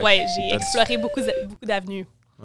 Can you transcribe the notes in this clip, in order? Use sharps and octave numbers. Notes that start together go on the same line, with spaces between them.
F5
G5
D5
C5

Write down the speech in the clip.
Oui, j'ai exploré beaucoup, beaucoup d'avenues.